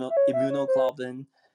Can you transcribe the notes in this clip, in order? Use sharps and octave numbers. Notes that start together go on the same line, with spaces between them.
E5
C#5
E5
C#5
C5